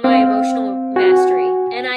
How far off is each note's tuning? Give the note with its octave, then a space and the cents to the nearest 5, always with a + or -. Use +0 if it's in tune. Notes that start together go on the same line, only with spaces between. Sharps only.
C4 -5 F5 +0
F#4 +0 G#5 -20